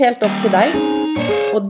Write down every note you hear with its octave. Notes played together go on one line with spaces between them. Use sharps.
G3 A#3
A#4 E5
C4 C#4 D#4 G#4
A#2 D4 C5 C#5
G#4 F5